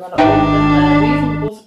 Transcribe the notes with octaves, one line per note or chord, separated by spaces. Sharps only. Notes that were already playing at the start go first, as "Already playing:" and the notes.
G#1 D#3 D4 D#4 B4 E5 G5